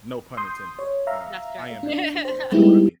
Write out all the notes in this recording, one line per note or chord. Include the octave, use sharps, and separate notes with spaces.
C6 D#6 G6
C#5
E5 F5 A#5
D4
C5
G3 G#3 B3 D#4 E4 G4